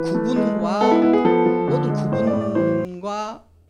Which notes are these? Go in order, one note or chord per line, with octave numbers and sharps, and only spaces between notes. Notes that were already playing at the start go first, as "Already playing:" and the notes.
Already playing: E3 B4
A3
G#3
G#3
B3 A4
E4
B3 E4
G#4
F3 A4
F3
D3
G#3
A2 C5
D5
A2
D5
E3 C5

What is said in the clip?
구분과, 모든 구분과